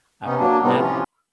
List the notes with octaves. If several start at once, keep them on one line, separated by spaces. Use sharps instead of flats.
C3 B3 C#4 D#4
F#3 A#3 D4
A2 C3 G3 B3 C4 D#4
C3 E3 F3 C#4 F4